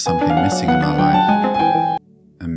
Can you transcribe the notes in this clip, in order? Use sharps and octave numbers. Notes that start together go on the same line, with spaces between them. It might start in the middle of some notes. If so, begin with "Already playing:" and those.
B3 G#5
D4
F5
F#3 F#5
F#3
B3 F#5
D4
F#3 G5
F#3 A5
G#3 G#5
C4
G#5
E3 G5
E3